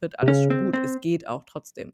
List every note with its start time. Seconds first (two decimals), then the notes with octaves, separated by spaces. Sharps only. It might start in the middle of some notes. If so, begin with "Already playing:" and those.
0.23 C3
0.27 C#3 C#4
0.50 C4
0.73 C4